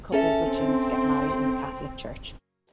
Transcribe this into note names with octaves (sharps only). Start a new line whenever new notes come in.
C#4 A4 E5
C4